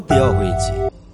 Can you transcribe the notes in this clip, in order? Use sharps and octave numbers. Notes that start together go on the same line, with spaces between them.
G#1 F#2 G4 E5 F#5